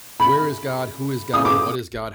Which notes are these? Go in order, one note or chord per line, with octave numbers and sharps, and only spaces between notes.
B5
D#6
D6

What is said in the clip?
where is God? Who is God? What is God?